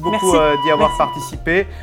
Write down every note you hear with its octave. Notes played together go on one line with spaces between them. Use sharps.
B5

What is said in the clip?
beaucoup euh, d'y avoir Merci. participé.